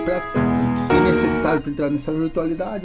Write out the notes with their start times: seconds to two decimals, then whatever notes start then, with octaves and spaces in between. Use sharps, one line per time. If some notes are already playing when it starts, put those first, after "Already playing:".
Already playing: E4 G#4
0.34 E2 B2 G#3 B3
0.90 E2 D#3 A#3 F#4 A#4